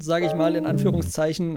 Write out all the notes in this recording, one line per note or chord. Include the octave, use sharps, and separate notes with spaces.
A4 C#5 D#5 G5
D#4
C#3 G3
F2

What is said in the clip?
sage ich mal in Anführungszeichen.